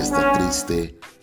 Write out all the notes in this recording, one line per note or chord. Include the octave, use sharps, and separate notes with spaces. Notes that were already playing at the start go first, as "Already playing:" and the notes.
Already playing: D3 G3 B3
C#4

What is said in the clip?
está triste